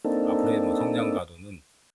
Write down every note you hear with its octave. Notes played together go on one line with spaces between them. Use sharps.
A#3 C4 D4 D#4 A4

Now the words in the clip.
앞으로의 뭐 성장 가도는